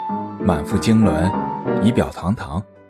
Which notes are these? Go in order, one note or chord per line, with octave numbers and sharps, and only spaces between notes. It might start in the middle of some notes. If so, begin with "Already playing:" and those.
Already playing: A5
G#2
F3 A3
D#2
D#3 G3 A#3
A#5
C#2 A5
B2 G3 A#3